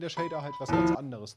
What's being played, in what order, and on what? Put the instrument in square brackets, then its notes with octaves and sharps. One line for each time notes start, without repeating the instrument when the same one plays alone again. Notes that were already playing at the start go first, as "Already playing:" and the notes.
[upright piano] B5
[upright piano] D#2 F3 [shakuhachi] E4